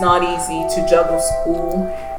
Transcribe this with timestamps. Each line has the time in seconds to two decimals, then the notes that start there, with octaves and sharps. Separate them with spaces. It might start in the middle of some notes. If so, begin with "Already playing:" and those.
Already playing: F#5 A5
0.10 C5
0.55 F#4 E5 G5
1.02 C5
1.48 F#4 E5 G5